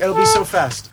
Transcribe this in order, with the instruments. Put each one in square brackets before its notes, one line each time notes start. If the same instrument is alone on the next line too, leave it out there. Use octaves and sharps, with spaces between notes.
[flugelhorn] A4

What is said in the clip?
It'll be so fast.